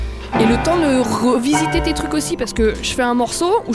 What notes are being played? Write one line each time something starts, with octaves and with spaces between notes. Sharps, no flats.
C2 C#3 F#3 B3 G5 A5
D3 F#5 A#5 G6 C#7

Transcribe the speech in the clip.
Et le temps de revisiter tes trucs aussi, parce que je fais un morceau, ou